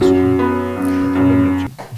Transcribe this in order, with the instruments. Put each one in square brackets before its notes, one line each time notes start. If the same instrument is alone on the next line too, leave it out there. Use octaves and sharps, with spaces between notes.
[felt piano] F#2 [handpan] F#4
[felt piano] B3
F#2
F#2